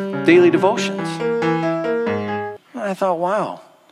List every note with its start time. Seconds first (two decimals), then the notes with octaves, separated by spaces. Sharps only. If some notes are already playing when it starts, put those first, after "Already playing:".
Already playing: G3
0.13 C#3
0.35 B2
0.56 G3
0.77 G3
0.98 E3
1.20 A#3
1.42 E3
1.63 E4
1.84 A#3
2.07 G#2
2.28 G#4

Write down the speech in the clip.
daily devotions. And I thought, wow,